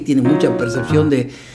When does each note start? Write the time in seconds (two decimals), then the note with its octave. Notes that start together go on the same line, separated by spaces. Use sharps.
0.25 F#3 D#4 F4 C#5
0.61 F6
0.74 D#2 F#6
0.90 G2 D#3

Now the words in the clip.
tiene mucha percepción de,